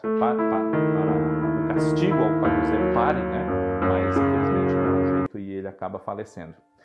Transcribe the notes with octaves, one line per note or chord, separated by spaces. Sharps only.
A3
E4
D#3
D#2
E4
D#3
E4
D#2
F#3
F#3
F#2
F#2
C#3
F#3
F#2